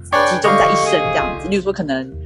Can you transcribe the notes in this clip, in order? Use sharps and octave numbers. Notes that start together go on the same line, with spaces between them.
D4 G#4 B4 C#5 D5 G5 C#6
D3 G4 D#5 F5 C#6
G#4